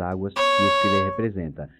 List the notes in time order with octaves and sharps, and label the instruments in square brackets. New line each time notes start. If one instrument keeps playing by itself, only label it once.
[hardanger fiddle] C#5